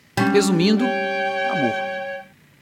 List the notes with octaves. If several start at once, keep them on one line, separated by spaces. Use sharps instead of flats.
G3 G#3 C#4 D4
C#5 G5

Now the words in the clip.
Resumindo, amor.